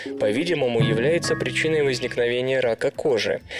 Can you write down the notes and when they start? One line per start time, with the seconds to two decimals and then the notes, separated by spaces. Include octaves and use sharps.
0.05 C#4 G4 G#4
0.79 G1 D#2 B3 C#5 C#6 G#6
1.24 C2 C#6 D#6 G#6 A#6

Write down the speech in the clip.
по-видимому, является причиной возникновения рака кожи.